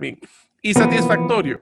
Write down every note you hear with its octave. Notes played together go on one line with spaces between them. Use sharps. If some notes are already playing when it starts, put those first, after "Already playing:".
E3 F3 A#3 B3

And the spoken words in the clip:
bien. Y satisfactorio.